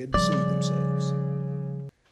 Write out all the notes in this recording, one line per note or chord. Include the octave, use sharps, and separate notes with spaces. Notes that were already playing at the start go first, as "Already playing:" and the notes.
C#3 F3 G3 D5